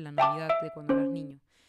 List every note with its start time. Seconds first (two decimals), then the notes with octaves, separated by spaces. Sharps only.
0.18 E5 G5 A5 D6
0.49 E5 E6 D7
0.89 C#4 C5